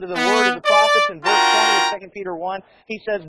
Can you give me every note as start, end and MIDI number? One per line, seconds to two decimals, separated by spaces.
0.16 0.51 59
0.65 1.04 74
1.24 1.90 62
1.24 1.90 65
1.24 1.90 66
1.24 1.90 70
1.24 1.90 79
1.24 1.90 82